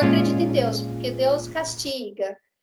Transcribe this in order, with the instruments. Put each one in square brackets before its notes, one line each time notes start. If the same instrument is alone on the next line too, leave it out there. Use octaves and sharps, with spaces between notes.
[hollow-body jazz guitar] A#2 G#3 C#4 F4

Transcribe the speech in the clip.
acredita em Deus, porque Deus castiga.